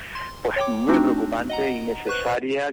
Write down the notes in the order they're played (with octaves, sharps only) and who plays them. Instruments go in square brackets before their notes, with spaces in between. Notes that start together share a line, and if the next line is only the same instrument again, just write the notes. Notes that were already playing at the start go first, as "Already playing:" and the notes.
[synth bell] C6
C#5 G5 D6
A3 C4 D4 D#4 F#4
D#5 F#5 A#5
B4 C5 C#6 F#6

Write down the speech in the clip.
pues muy preocupante, innecesaria.